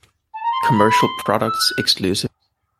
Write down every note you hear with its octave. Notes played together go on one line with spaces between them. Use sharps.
A5
A#5
C6
A#5
B5
B5
C6
E6
F#6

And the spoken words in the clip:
commercial products exclusive,